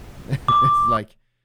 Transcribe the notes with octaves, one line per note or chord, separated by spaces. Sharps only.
D6